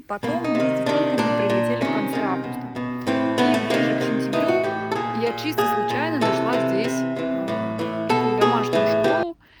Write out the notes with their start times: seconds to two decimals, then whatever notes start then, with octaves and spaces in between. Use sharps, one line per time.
0.23 B2 A#3
0.44 D#4
0.55 C3 D#3
0.86 C3 D#3 D4
1.18 A#2 D4
1.50 A#2
1.81 C3 D#3 C#4
2.13 C3 D#3
2.44 B2
2.76 B2
3.07 A2 E3 C4
3.38 A2 E3 B3
3.54 A3
3.70 C3 D#3 A#3
4.01 C3 D#3
4.33 A2 E3 D#4
4.48 F#4
4.63 A2 E3 G4
4.92 A4
4.96 A#2 G#4
5.27 A#2
5.58 A#2 G#4
5.90 A#2
6.21 C3 E3 A4
6.53 C3 E3
6.84 C3 E3
7.16 C3 E3
7.48 A2 E3
7.79 A2 E3
8.09 B2 A4
8.41 B2 G#4
8.73 A2 E3
9.04 A2 E3 G4